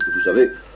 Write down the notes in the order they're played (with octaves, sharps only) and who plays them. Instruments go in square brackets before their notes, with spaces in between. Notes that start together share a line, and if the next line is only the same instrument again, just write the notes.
[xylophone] G6